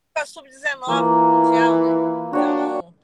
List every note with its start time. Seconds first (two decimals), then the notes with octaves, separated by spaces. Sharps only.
0.88 E3 A#3 F4
2.33 D4 F#4 C#5 G5